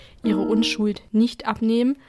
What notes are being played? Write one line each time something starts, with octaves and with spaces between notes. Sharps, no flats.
A#3 D#4 A#4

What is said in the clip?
ihre Unschuld nicht abnehmen.